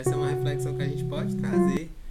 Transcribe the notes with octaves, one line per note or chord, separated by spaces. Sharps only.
C3 F#4
C3
E3
G3
F#3 F4